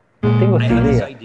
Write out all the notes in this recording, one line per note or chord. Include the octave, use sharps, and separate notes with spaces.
A#2 G#3
B1 A#3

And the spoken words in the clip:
tengo esta idea.